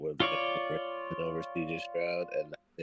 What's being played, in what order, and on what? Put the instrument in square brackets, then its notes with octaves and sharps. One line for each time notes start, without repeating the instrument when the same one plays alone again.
[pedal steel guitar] F4 C#5 D5 C#6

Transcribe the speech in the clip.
with Anthony Richardson over C.J. Stroud, and I